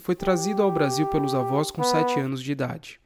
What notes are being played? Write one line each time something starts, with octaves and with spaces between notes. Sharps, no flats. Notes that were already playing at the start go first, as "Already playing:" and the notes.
G4
B3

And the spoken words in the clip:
foi trazido ao Brasil pelos avós com 7 anos de idade.